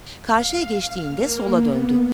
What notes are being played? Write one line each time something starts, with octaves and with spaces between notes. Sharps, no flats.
F5
F6
A#3
B3